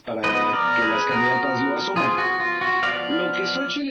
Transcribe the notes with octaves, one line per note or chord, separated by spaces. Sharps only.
F3 B3 B4 D#5
A#4 D5
G#4 B4
F3 B3 F#4 A#4
F3 B3 F4 G#4
F#4
F4
F#4
F3 B3 D5 F5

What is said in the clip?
para que las candidatas lo asuman. Lo que Xochitl